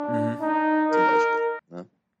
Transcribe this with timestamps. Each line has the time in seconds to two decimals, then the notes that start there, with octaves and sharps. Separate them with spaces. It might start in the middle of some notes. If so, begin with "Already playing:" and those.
Already playing: D4
0.41 D#4
0.91 A#4